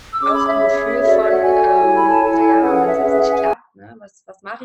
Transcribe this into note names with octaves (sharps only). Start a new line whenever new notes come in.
E6
C#4 G#4 C#5 D6
B5
E5
C#4 G#4 C#5
F#4 A4 C#5 E5
D5
E5
F#5
F#4 A4 C#5 G#5
E4 A4 C#5
B5
A5
E4 A4 C#5 G#5
C#4 G#4 B4 F#5
F#5
E5
C#4 G#4 B4
E5
F#5
G#5